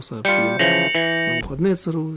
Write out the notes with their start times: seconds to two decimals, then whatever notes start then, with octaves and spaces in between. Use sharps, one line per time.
0.25 G3 F4 G6 C#7
0.59 C#3 E3 F3 A#6 F7 F#7
0.95 E3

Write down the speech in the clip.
сообщил на Навуходнецеру,